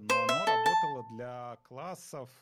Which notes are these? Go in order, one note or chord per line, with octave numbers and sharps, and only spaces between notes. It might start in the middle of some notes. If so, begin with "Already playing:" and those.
C5
E5
A4
A5